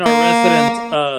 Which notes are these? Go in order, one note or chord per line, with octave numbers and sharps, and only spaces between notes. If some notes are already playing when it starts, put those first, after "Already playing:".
A#3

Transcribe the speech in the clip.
our resident uh,